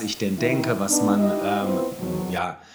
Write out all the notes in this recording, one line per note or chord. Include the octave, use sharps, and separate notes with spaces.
C3 D#3 E4
B3 D4 D#4
D#4 E4 G4 D#5
B3 C4 E4 F4 B4 C5
G#2 B2 D#3 F#3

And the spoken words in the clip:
ich denn denke, was man ähm, ja